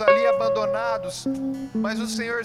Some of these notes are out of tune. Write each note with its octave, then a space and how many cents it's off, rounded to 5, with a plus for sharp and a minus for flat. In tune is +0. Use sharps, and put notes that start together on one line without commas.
C#5 -10
C4 +45
A3 +5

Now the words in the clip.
ali abandonados, mas o Senhor